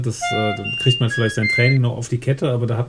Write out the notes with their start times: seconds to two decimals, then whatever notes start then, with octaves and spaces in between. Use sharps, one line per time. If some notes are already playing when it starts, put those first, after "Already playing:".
0.21 F5
0.64 F7
1.10 G#6
1.42 C7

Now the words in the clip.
Das, äh, dann kriegt man vielleicht sein Training noch auf die Kette, aber da hat